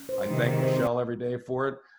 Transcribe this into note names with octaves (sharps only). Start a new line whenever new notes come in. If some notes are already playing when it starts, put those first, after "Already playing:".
Already playing: C#4
C5
C3 D#3 G#3
G#4
C5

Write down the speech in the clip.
I thank Michelle every day for it.